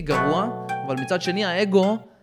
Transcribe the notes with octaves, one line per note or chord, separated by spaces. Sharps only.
B2 F#3 A3 F#5
G5
G#5
G5
F5